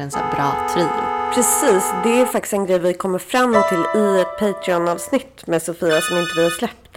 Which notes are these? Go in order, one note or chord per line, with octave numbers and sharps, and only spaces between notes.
B3 G#4 A4
D5 E5 B5
D#6 F#6 A6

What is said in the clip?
en så här bra trio. Precis, det är faktiskt en grej vi kommer fram till i ett Patreon-avsnitt med Sofia som inte vi har släppt